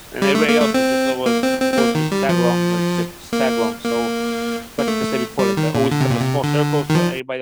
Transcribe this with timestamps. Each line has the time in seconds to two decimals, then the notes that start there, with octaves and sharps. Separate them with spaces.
0.22 G3
0.35 A3
0.49 A#3
0.61 A3
0.74 C4
1.26 A#3
1.43 C4
1.61 C4
1.73 C4
1.78 A#3
1.95 D#3
2.12 G3
2.29 F3
3.33 A#3
3.84 A#3
4.79 A#3
4.88 A3
5.39 G3
5.57 D#3
5.75 A#2
5.91 D3
6.01 C3
6.11 A#2
6.20 C3
6.44 D3
6.90 D#3
6.95 F3